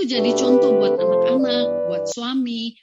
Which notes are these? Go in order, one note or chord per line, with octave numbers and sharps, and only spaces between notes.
B2 A3 D4 G4 B4
D3 A3 C4
C3 F3 A3 A4 C5
G2 E3 B3 B4 D5
G2 E3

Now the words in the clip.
jadi contoh buat anak-anak, buat suami,